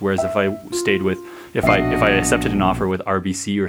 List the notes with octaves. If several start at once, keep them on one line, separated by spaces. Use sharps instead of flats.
E5
F4
A#1 B2 D4 F#4 D#5 E5 C7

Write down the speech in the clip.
Whereas if I stayed with if I if I accepted an offer with RBC or